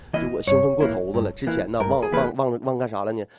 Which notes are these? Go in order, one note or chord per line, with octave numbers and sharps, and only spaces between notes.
E3 A#3 E4 D#5
G2 C#5
E3 A#3 E4
G2
E3 A#3 E4
G2 A#4
G#4
E3 A#3 E4 B4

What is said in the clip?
结果兴奋过头子了。之前呢，忘忘忘忘干啥了呢？